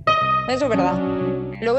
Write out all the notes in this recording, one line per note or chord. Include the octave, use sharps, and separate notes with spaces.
D#5
F#3 C#4 D4